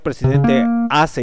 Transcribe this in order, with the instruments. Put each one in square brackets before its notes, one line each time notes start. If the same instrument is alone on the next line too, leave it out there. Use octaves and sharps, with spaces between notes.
[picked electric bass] C3
C#3
A#3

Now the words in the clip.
presidente hace